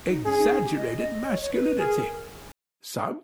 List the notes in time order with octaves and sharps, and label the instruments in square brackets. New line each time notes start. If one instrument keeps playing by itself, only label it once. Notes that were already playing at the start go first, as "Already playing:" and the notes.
[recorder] D#4
[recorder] C#4 [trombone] G#4
[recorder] D#4
D#4
G4
D#5
D#5
C#5
C#5
B4
[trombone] G#4 [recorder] A#4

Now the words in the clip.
exaggerated masculinity. Some